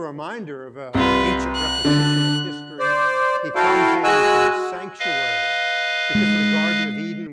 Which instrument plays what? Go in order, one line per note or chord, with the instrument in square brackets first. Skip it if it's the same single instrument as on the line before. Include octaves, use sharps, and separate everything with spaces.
[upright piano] C2 [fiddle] F4 B4
[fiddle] F#6
[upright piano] D3 D4
[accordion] C5 D5
E4 F#4 A4 F5 G5
G#3 F#4 D#5 G#5 E6 F#6
[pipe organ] B4 D#5 F5
[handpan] G#3